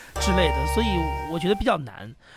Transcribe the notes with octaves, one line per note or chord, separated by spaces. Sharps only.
C#2 A#4 D5 G5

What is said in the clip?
之类的。所以我觉得比较难。